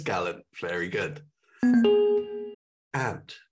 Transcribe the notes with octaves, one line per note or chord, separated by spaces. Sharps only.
B3
A#3
G#4